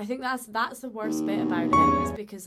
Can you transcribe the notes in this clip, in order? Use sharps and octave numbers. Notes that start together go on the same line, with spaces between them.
D#2
B2
E2 G2 C#4 C#6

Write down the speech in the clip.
I think that's that's the worst bit about it is because